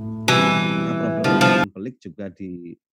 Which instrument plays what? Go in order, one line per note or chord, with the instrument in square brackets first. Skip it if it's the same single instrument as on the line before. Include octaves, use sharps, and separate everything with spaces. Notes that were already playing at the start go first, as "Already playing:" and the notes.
Already playing: [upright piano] A2 A3
[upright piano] B2 G3 C4 [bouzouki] E3
[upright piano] D3 G3 B3 E4 [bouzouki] F3
[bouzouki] F3